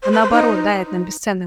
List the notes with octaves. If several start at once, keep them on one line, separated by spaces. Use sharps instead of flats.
C5
B4
C5
D#4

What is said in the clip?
а наоборот дают нам бесценный